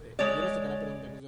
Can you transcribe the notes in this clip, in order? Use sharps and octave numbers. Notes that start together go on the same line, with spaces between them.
G#3 C#5 D5